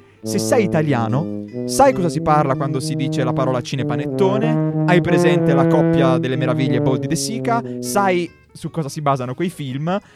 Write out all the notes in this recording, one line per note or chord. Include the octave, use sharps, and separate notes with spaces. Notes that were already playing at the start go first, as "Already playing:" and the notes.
A2
G#2
B2
C3
E3
D#3
D#3
D3
C3
D#3
D#3
F3
E3
D#3
D3
C#3
C3
B2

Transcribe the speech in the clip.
se sei italiano, sai cosa si parla quando si dice la parola cinepanettone, hai presente la coppia delle meraviglie Boldi De Sica, sai su cosa si basano quei film